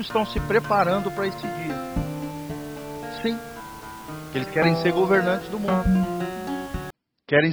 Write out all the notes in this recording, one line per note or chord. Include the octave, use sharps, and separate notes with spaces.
A#2
A#2 D3
A#2
F4
A#2
F4
C4
D#3 D4
D4
D3 A3
D4
A#3
A#3
A2
A2
D#3
G3
E3 C4
F4
A#3
F#3
F#3 A#3
F#3
F4
F3
F#3
C#4
D3 F#3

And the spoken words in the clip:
estão se preparando para esse dia. Sim. Porque eles querem ser governantes do mundo. Querem